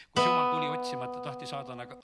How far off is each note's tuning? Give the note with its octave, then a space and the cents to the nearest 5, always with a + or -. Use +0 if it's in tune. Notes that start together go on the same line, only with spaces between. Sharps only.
B3 +10 E5 +0